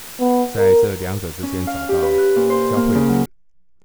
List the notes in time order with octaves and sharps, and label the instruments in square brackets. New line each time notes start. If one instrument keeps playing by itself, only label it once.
[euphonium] B3
A#4
[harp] C#4
F5
G4
B4
F#6
A#2
C5
A#3
C#3
F#3